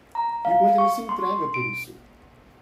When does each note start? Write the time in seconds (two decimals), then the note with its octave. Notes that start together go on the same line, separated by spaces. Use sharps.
0.15 A#5
0.45 F5
0.78 C#6
1.09 C6
1.54 D7